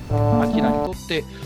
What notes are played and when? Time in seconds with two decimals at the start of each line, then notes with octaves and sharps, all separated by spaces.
0.10 A2 D3
0.32 A#3
0.53 D3 A3